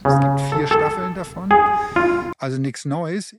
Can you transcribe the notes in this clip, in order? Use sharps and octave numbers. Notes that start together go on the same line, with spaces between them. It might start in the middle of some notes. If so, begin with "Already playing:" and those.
C#3
A4
A4
G#4
F4